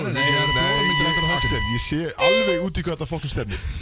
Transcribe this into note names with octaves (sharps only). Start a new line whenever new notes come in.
B5
C5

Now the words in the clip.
að Axel, ég sé alveg út í hvað þetta fokkin stefnir.